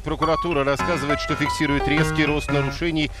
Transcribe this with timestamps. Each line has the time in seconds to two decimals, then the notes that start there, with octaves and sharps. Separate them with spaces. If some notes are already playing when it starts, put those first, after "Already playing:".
0.22 C#6
0.51 E7
0.79 F#2
1.09 E5
1.29 F1
1.46 B5
1.80 G4
1.97 D#3
2.27 D#7
2.49 C#3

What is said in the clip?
прокуратура рассказывает, что фиксирует резкий рост нарушений